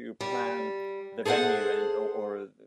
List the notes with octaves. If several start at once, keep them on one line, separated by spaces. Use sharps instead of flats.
G3
G#4 A4 C5 F5 F#5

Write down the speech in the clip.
you plan the venue and or, or